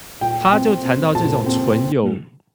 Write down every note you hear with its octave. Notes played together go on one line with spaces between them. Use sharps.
A#2 G5
C4
C4
A#2 A5
C4